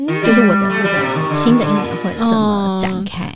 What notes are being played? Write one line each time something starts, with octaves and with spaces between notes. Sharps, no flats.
D#3
G3
A3
G3
D3
C3
D#3
D3
D#3
D3
A#2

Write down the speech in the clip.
嗯、就是我的我的新的一年会怎么展开？